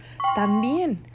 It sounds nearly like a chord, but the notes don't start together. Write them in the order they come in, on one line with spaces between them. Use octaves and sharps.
C#6 G5 C6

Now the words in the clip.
también